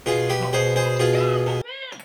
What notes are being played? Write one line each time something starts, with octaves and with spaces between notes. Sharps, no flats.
B2 F4 G#4
G4 B4
B2 G#4 C5
G#4 C5
B2 F4 G#4
B2